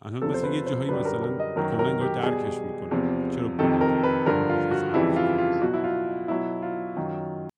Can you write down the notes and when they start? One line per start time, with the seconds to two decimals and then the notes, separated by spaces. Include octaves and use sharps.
0.22 E2 C3 F3 A4
0.34 C5
0.43 B4
0.66 C5
0.89 F#2 D3 G3 B4
1.05 A#4
1.23 A#4
1.39 D#5
1.56 F#2 D#3 F#3 A#4
1.79 A#4
2.01 G4
2.23 B2 G3 G#4
2.91 E2 C3 F3
3.59 F2 C3 D#3 A4
3.81 A#4
4.03 B4
4.26 G2 D3 F3 A#4
4.49 F4
4.71 F#4
4.94 F2 C#3 E3 G3 E4
5.16 F4
5.38 F4
5.62 B2 F#3 F#4
5.74 E4
5.84 F4
6.28 B2 F#3 E4
6.62 F4
6.96 F#2 D#3 F#3